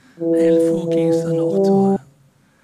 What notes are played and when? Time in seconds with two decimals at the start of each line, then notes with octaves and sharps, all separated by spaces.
0.20 E3
0.85 E3
1.18 E3
1.50 G3